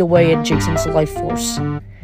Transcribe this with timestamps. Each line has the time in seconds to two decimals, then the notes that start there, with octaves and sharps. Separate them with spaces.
0.15 C#2
0.33 A#3
0.52 G2
0.76 E5
0.88 G4
1.16 F4
1.30 A#3
1.57 D3